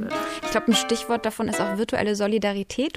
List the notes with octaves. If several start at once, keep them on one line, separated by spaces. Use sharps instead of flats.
D#4 E4 G#4
D#4 F4
C4 A4 D5 G5
E4 F#4 B4 E5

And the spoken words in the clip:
wird. Ich glaube, ein Stichwort davon ist auch virtuelle Solidarität.